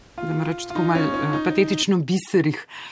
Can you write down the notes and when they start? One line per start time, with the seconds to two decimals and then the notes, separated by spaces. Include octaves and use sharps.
0.18 F4
0.70 F4
0.75 D#4
0.95 C#4
1.14 C#4
1.33 D#4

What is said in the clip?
da me reč tako mal, uh, patetično biserih